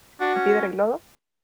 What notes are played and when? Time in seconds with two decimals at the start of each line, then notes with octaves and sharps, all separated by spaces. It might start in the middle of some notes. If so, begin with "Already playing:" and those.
0.21 D4 F#4
0.35 C#4